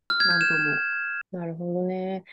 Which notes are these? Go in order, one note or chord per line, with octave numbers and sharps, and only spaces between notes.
F6
G#6
G6
E7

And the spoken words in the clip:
なんとも。なるほどね。